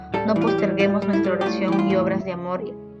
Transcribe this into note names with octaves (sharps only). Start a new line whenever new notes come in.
G3 A4
E3
F4
G4
G3
G3 F4
G3
E4
G3
G4
A2 F4
E3 G4
F4
A2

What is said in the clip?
no posterguemos nuestra oración y obras de amor,